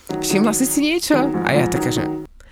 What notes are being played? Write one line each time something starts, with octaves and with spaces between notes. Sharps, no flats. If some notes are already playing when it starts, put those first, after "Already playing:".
D#3 F#3
D#3 F#3
D#3 F#3
F2 G#2
A#2
F2 G#2
D#3 F#3
D#3 F#3